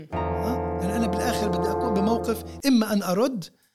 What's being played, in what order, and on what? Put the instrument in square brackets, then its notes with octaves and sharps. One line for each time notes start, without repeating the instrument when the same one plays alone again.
[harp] E2 A#5 [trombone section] D3 F3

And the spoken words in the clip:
ها؟ لأن أنا بالآخر بدي أكون بموقف إما أن أرد